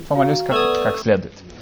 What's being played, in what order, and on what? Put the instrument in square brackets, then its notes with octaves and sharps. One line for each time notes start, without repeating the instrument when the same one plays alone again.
[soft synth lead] F#4 [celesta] F5 A#5
[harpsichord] A3 G#5 D#6 [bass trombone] B3 [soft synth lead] D5 [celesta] E7